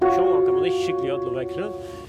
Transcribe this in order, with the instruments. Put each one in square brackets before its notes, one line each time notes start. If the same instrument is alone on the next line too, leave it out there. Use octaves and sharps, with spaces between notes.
[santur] F4 F#4 C#5